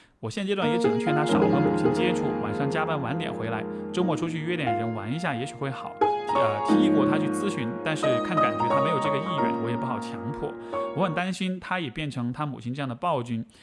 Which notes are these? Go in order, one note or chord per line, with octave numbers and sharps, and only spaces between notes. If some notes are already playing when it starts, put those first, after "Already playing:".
A#3 A#4
G#4
F4
F2 D#3 G#3 C#4 A#4
G#4
F4
G#4
G#4
A#3 A#4
A#2 A#3 D#4
F4 F5
G#4 G#5
A#5
C#5 C#6
G#2 F3 A#3 D#4
D#5 D#6
D#5 D#6
A#5
C#5 C#6
C#5 C#6
C#6
A#2 A#3 C#4 A#4 A#5
C#5 C#6